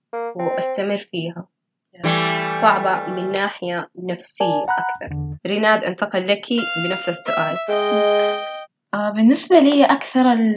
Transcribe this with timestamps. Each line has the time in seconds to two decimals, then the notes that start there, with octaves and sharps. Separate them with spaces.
0.13 A#3
0.39 C4
2.03 E3 G3 A3
4.40 A#4 D5 G#5 A5
4.68 F#5 A#5 B5 F#6
5.07 E2 D3
6.58 F5
7.26 E5
7.69 G#3 D#5 G5